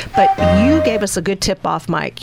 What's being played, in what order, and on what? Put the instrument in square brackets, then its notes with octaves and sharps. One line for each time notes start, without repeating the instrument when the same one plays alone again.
[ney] G5
[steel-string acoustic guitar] F2 C5 [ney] D#5